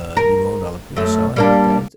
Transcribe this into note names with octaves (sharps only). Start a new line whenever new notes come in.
A#4
F#2 A3
G3 A#3 D4